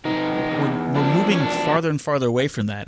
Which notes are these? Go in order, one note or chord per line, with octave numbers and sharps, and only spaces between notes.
C3 D#4
E2
F3 D4
C#4
E2 D4